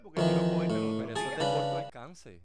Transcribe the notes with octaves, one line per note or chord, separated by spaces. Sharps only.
F2 D#3 E3
A2
G#4 A5
C#3 D4 B4